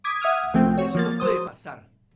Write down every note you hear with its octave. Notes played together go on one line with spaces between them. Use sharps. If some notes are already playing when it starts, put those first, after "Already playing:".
D6 D#6 G#6 B6
E5 F#5 D#6 F6 G#6
C2 F3 A3 C4 G5
F#4 C#5
F3 A#3 A6
F#3 C5 D#6